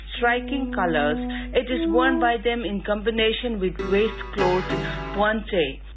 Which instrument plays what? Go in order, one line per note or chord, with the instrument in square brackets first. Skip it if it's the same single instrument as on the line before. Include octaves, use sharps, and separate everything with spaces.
[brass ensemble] B3
E4
[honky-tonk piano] B2 G3
G#1 D3 G3 G#4 B4 G#5
F#2 D3 E3 G3